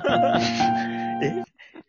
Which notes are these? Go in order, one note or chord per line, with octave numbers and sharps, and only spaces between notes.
A#2 F5
A#2
A#2 G5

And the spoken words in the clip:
え？